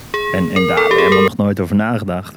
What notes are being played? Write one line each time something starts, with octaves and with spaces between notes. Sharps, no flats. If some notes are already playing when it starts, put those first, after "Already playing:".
G#4
A#4
A4
G4
G#4
A#4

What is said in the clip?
En, en daar hebben we helemaal nog nooit over nagedacht.